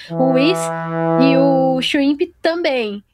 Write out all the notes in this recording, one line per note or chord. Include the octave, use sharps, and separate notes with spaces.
E3